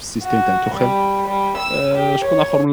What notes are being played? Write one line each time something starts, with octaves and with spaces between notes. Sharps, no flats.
F#4
G3
G3
E6
G4
C#5